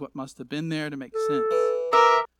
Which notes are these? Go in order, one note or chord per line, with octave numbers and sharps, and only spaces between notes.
A4
E3
E3 A#4 E5 D6